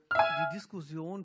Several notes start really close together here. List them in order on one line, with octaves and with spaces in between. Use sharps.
F6 E5 G#5